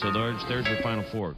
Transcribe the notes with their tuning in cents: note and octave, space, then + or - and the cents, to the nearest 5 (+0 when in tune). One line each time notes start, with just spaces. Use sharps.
F3 +20 A#4 -20
E4 +0 C#5 +0